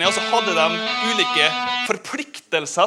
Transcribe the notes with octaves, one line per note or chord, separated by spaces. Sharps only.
A3
B3
B3